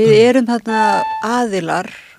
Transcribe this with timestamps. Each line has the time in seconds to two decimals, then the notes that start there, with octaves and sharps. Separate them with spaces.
0.69 A5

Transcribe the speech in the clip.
við erum þarna aðilar,